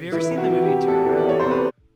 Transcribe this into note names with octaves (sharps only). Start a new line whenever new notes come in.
E3 E4
C3
F#4
E3
G4
C3
E2 A4
E3
D5
E2 C#5
C3 C5
B4